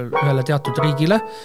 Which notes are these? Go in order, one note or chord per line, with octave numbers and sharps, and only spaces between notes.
G#4 A#4 B4 C#5 G5 C#6
G#4 G#5 B5
A#4 B4 E5 C#6 D#6
A4 A5